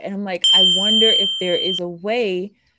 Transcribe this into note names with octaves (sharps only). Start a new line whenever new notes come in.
G7